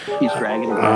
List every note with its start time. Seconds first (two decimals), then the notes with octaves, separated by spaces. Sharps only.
0.08 G#4 D5
0.25 G5 A5
0.49 F#4 C5 A#5
0.67 A4 B4 F#5 D#6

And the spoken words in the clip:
Pete's Dragon um,